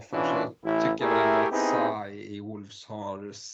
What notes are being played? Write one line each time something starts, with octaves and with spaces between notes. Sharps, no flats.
B2 E3 C#4 D4 F4
A1 E4
A3 E4 G4 G#4 A#4
B3 C4 D#4 E4 G4 G#4